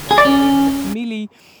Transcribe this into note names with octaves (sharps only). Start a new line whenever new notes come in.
G#4
D5
C#4